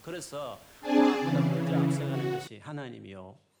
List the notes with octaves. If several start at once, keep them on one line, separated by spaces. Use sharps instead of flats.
C4 D4 G#4 D5 G#5 A5
C#3 E3
F#4